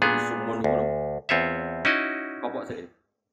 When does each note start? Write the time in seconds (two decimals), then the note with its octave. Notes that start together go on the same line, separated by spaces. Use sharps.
0.02 A#2 B3 D4 G#4
0.64 D2
1.29 E2 C4 F4 C#5 E5
1.85 C#4 D#4 E4 F#4 D#5